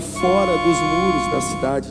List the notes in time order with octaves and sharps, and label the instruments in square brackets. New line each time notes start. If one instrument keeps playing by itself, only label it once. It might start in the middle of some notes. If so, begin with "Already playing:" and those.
[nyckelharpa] F4 C#6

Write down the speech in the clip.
fora dos muros da cidade